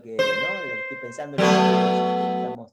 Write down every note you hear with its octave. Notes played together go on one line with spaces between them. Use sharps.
C5
F#3 A3 B3